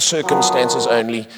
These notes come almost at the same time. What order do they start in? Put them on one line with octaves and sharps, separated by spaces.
F#3 F3 B3 D#3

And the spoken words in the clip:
circumstances only.